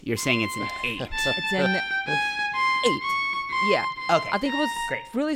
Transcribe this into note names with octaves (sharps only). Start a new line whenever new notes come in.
C6
A5
G5
G#5
C6
C#6
C6
C6
A#5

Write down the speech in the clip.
You're saying it's an eight. It's an eight. Yeah. Okay. I think it was Great. really